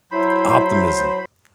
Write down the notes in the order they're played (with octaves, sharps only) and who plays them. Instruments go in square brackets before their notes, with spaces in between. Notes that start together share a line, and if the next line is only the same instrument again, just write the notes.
[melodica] F#3 B5 [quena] E4 [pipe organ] C5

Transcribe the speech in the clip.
Optimism.